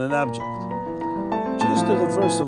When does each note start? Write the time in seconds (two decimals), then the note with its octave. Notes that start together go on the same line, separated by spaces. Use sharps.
0.10 A#3 A#5
0.26 A#2
0.40 A#2 B5
0.55 F#3
0.71 B3 A#5
0.86 E3
1.01 E3 A#5
1.16 G3
1.32 A3 A5
1.46 C4
1.61 A2 A5
1.77 F3
1.92 B3
2.06 A2
2.21 A2 G#5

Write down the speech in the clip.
an object. Just the reverse of